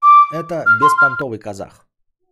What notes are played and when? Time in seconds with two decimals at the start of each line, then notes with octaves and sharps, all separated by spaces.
0.03 D6
0.66 F6
0.82 C6
0.98 F6